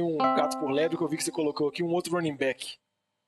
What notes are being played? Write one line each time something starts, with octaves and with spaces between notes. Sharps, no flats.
C4 E5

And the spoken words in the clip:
um gato por lebre que eu vi que você colocou aqui, um outro running back.